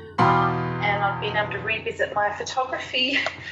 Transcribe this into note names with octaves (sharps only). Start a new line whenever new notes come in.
E2 B2 F5 B5 C6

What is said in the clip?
Um, and I've been able to revisit my photography